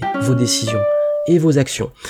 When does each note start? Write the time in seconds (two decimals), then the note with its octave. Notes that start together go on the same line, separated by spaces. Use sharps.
0.02 G4
0.14 C#4
0.67 D5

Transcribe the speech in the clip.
vos décisions et vos actions.